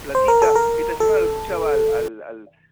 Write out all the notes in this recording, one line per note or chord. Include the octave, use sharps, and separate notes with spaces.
C5
A#4
A4
A#4
A4